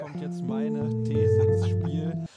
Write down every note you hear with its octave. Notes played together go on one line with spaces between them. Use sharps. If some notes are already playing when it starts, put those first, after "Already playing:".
F3
A3
A#2
G2 A4
F3
E3